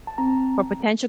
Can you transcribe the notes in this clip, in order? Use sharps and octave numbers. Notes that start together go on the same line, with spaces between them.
A5
C4 A#5